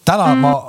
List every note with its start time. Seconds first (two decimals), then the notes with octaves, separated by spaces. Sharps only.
0.24 C4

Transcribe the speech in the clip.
täna ma,